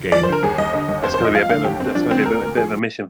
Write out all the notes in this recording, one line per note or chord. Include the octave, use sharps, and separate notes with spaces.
F3 D5
C5
D3 A#4
D#2 G#4
D#2 D#5
D3 D#5
D#2
F1 C5
C5
F3
D#5
F3 F5
D3 F5
D#2 G4
D#2 C4
F3 D4
D3 C4
D2 A#4
D2
F3 G#4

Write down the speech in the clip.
game, That's going to be a bit of a. That's going to be a bit, a bit of a mission